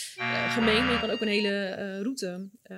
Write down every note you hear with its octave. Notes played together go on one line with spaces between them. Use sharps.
B2 A#3 G5
D#2 C#3 E3 G3 A#3 A#5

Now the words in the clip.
uh, gemeen, maar je kan ook een hele route